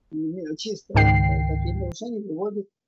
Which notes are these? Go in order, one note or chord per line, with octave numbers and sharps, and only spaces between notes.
C#2 G#2 D#3 G5 C7